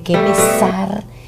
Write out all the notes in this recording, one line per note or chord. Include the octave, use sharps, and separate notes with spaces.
G3 A3
B2 A3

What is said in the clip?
qué pesar